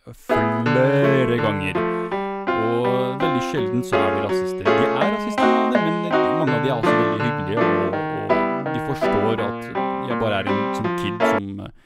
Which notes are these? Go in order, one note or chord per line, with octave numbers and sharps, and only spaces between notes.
B3 E4 G#4
D3
F3 A3
D3
F3 A3
G3
C4 F4
G3
C4 F4
F#3
A3 C#4 F4 G#4
F#3
A3 C#4 F4 G#4
G#3
C4 D#4 F#4
G#3
C4 D#4 F#4
D3
F3 A3 D4
D3
F3 A3 D4
D#3
G3 B3 E4
D#3
G3 B3 E4
A#2
G3 C4
A#2
G3 C4
F3
A#3 C#4 E4 A4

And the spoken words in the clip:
flere ganger. Og veldig sjelden så er de rasister. De er rasister, noen av dem, men mange av de er også veldig hyggelige, og, og, de forstår at jeg bare er en sånn kid som